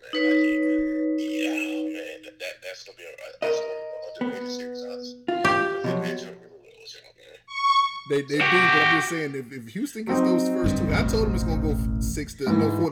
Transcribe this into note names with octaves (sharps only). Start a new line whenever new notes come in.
D#4 B4 C#5
A#4 D#5
B3
F4
G4
B2 F3 F#3
C#6
F#4 G4
F#3 C4 D#4
G1 G2
E1 A1
G#2 E3